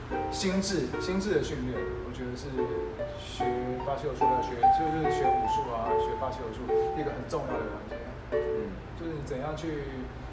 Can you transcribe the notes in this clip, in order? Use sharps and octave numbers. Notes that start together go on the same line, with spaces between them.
D#4 G4 A#4 C5
D5
D#4 F#4 A#4
F#4 A#4
D4 F#4 A4 C5
D5
D4 F#4 A#4 F#5
A#5
D4 G4 A#4 A5
G5
F#4 A4 F#5
G5
A5
A#5
F#4 A4 A5
F#4 A4 G5
D#5
D5
D#4 G4 A#4 C5
D5
F#4 A4 D5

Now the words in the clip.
心智心智的训练，我觉得是学巴西柔术还有学就是学武术啊，学巴西柔术一个很重要的环节。嗯就是你怎样去，